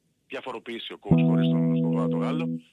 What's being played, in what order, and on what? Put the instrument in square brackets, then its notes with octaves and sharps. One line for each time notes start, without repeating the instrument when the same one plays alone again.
[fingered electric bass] E3 B3